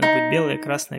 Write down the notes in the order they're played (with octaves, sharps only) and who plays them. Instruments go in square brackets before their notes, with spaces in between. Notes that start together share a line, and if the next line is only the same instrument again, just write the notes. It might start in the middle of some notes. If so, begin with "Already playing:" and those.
[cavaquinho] D#4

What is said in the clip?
нас будет белая, красная,